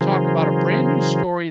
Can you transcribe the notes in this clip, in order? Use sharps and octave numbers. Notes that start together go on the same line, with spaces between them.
C#3 E3 F#3 G#4 A#4 C5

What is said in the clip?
talk about a brand new story